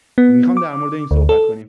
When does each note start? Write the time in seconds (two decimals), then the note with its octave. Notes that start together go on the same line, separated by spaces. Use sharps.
0.18 B3
0.57 D6
1.11 D2
1.29 A4